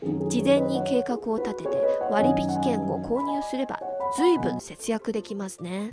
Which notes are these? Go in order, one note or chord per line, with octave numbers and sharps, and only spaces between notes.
F#2 D#3 F#3 G#4
G#4
G#4 C#5
B4 D#5
C#5 F#5
G#4
F#4 B4
G#4 C#5
B4 D#5
C#5 F#5
F#2 D#3 F#3 D#5 G#5
F#5
D#5 G#5
B5
D#5 G#5
C#5 F#5
F#5 B5
F#5 B5
B2 F#3 D#5 G#5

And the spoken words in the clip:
事前に計画を立てて割引券を購入すれば、随分節約できますね。